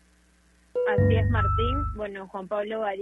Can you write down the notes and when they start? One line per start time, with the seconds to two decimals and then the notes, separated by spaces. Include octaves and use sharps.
0.76 B4
0.98 G1 D2 A#6
1.38 E6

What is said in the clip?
Así es, Martín. Bueno, Juan Pablo